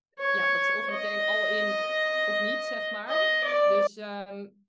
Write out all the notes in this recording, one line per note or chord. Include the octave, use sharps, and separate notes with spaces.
C#5
D#5
D#5
D5